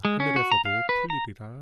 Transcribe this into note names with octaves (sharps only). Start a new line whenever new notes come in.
G#3
C#4
F#4
A#5
F5
B4
A#5